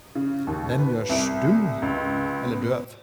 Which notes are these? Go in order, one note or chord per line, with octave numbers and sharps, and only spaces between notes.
C#3
D#2
B4
C2
C#2
B3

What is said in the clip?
Hvem gjør stum eller døv,